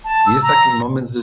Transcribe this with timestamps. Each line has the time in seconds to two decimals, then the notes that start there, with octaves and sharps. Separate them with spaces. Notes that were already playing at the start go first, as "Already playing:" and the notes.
0.04 A5
0.26 E6
0.42 A#5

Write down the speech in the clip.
jest taki moment